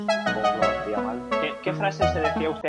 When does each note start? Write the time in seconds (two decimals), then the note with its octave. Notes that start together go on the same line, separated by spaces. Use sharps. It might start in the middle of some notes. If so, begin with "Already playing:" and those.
Already playing: G#3
0.08 E5 G#5
0.26 B1 D#5 F#5
0.43 D#5 F#5
0.61 B1 C#5 E5
0.97 B3
1.31 A3 C#5 E5
1.67 D#3
2.01 E2 D#5 F#5
2.24 E5 G#5
2.36 A3